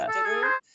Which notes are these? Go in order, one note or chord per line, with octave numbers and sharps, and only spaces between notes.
A4
G#4
C5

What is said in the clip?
단테를